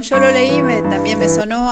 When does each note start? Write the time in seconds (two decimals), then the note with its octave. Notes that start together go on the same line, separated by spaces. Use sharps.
0.14 G2 C#6
0.49 E3
0.84 G2
1.20 E3